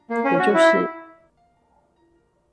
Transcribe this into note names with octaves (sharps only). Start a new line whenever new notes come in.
A#3
C#4
F#4
E4